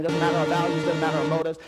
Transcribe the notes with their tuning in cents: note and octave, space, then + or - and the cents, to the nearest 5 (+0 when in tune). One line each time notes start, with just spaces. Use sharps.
D#3 +20 D4 -15 A#4 +0